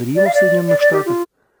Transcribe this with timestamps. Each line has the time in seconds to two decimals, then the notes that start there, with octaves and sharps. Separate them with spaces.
0.16 D5
0.26 F5
0.34 D5
0.68 D5
0.80 D5
0.93 G4
1.06 F4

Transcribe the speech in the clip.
Рима в Соединенных Штатах